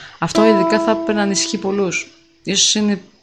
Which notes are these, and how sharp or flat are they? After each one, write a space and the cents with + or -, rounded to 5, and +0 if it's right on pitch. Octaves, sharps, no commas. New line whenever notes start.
E4 +10